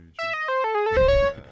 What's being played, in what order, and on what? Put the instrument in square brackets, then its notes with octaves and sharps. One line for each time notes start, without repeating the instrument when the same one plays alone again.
[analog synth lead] E5
D#5
C5
A4
G#4
A4
C5
C#5